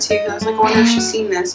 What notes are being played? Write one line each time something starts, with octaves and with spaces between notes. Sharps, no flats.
D#5
F4
A3
B3
A#3
F#4